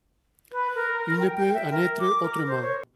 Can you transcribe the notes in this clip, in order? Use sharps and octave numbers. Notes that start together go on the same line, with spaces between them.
B4
A#4
G5
G5
E5
A#4
D6
A#4
C5
C#5